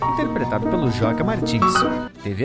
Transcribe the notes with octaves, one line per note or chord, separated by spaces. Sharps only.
B2 A#5 C#6
A#3 D#4
B2
A#3 D#4
B2
A#3 D#4
B2
A#3 D#4
F#3 C#6 E6
D#6 F#6
B3 D#4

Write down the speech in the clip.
interpretado pelo Joca Martins. Teve